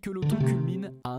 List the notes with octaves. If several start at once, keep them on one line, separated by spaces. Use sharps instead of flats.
D3
A3
C3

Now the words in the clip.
que l'auto culmine à